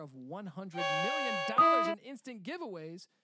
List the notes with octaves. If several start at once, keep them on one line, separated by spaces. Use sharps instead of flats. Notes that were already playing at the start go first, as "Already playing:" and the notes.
C#5 G5
E4 D#6